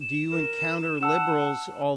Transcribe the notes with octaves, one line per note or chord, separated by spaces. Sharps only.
E7
A#4
F#5 A5 E6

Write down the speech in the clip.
do you encounter liberals all